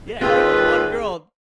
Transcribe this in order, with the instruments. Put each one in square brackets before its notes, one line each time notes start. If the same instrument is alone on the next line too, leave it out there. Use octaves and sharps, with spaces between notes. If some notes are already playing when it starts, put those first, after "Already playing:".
[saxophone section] D#2 B4 [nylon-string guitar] C4 G#4 F5 [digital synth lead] F4